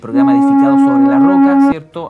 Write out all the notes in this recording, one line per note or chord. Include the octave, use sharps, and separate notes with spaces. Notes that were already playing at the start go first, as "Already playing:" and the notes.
C#4